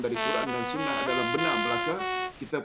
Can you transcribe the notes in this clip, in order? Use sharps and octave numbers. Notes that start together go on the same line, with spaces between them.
A3
B3
C#4
F4
F4
F#4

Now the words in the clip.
dari Quran dan Sunnah adalah benar belaka, kita